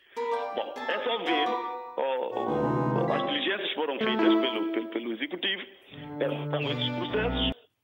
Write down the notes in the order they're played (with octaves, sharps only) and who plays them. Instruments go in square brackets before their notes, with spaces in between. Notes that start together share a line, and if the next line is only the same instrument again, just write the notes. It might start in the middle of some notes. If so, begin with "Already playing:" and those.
[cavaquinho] A#4 B5
D5 F5 G5
G#4 E5 A5
D#6
F4 F#4 B4 B5
B4 A#5 D6
[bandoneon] A#2 F#4
[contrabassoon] D2 [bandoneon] E3 G#3 D#4 [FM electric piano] B4
[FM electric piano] C3 B4
[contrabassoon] G#1
[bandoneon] E3 G4 [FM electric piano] F4 A#4 C5
[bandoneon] G#3 C4 C#5 [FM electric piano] B6
[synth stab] A3
E4
[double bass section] D3
[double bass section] B2 [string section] D4
[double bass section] B1 [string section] C3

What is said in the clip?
Bom, é só ver, oh, as diligências foram feitas pelo, pelo, pelo Executivo, estão esses processos,